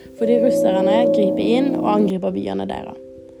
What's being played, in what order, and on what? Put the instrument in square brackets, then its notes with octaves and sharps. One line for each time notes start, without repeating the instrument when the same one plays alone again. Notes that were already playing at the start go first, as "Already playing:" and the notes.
[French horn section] A#2 F3 C4 D#4 C#5